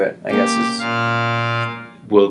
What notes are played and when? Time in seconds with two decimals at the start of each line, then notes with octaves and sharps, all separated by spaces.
0.29 A#3 C#4 G4
0.79 A#2 F5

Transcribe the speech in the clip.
it, I guess, is. well,